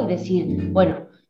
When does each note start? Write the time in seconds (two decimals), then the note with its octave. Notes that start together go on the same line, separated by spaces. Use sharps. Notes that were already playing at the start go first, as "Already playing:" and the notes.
Already playing: A2 F#3 B3
0.46 F#2 E3 A3 D4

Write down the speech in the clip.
Y decir, bueno,